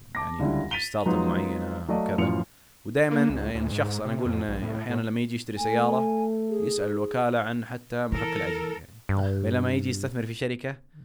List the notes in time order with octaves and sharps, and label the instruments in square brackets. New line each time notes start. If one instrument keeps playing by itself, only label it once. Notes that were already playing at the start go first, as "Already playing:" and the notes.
[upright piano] A5 D6 A#6
C#2 D3 G3 E4
A6 B6 D#7 F7 G7
F3 F#3 G#3 B3 D#4
F#3 A3 D5 D#5 F5 A5
F#2 A2 E3 F3 C#7 F7
[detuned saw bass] A#3
C#2
D2
G#2
C3
F2
A#1
A2
A2
[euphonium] A3 [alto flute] G#5
[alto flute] G#4
[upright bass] E3 [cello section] A4 A#4
[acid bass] G2